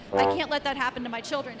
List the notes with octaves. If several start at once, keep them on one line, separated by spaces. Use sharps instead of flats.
G2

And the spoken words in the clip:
I can't let that happen to my children.